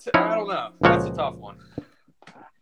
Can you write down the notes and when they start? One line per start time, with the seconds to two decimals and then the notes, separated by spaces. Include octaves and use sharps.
0.14 F3 C#4 D#4 E4 C#5
0.83 C#2 A#2 F3 F#4 C#5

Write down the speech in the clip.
To, I don't know. That's a tough one.